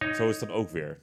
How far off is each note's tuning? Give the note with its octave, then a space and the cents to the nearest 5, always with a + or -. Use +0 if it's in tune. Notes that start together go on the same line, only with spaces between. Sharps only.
D#4 +0 C#5 +0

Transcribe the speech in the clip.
Zo is het dan ook weer.